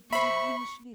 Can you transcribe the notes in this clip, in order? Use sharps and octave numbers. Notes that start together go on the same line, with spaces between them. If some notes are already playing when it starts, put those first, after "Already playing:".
C5 E5 B5 C#6